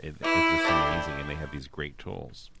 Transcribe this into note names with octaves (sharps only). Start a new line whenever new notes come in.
E3 E4
A3 D4 G4